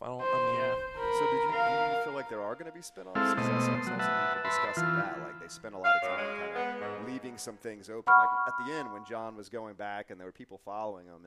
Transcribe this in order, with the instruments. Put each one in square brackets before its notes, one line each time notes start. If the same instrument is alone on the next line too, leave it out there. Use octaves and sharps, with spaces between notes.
[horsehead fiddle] C5
A#4 B5
A#4 F5
[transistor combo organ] G#3 C4 E4 A4 F5
B2 A3 C5 D#5
F#3
B4 E5 F#5 A5
B4 E5 A5 B5 C6
E3 F4
[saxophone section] F5
F#2
G#3
B3
G#2
[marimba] F#5 B5 C#6 F6